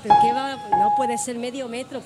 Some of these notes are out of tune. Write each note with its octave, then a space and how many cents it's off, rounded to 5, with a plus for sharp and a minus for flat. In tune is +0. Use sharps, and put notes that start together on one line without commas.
G#5 +0
G#5 -5